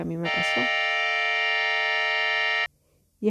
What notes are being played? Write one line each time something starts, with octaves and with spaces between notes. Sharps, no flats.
A4 D5 D#5 F5 G5 A#5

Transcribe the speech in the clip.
a mí me pasó. Y